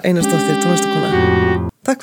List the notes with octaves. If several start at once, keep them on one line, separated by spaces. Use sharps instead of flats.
G#3 C#4 D4 G4
F2 A2 F#4